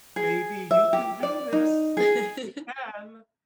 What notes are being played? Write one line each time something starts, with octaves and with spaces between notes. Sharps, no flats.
G#4
E5
G4
D5
D#4
G#4